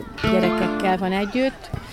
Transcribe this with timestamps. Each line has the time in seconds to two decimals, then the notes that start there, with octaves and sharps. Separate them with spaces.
0.24 A3
0.43 F4
0.62 D4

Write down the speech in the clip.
gyerekekkel van együtt,